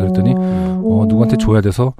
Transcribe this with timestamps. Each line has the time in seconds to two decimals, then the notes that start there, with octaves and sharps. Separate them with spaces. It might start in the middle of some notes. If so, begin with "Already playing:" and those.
Already playing: F#3
0.83 A3